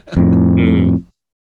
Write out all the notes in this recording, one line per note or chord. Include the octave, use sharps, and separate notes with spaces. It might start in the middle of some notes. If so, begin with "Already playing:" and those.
F2 A2